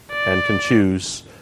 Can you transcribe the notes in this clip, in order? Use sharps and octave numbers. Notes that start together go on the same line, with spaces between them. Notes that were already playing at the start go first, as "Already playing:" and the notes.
D5